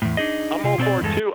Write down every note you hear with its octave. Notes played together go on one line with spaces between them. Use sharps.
E2 A2
D4 D#4 G#4 D#5
C3 F4
B2 C4 A4 D5
E2 G2 G#3 A4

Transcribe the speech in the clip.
I'm all for it too.